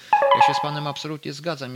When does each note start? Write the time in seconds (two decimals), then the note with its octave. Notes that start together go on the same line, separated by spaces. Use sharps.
0.13 G#5
0.22 C#5
0.31 B5
0.41 G#5